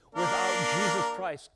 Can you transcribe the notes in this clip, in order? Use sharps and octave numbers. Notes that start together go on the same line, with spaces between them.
A#3 D4 A#4